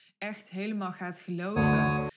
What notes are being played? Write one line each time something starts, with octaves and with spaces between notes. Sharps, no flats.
D2 D3 C#5 D#6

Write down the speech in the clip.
echt helemaal gaat geloven